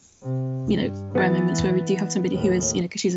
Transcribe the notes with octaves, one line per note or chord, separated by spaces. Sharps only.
C3
G2
E3 B3 A6
D#2 A2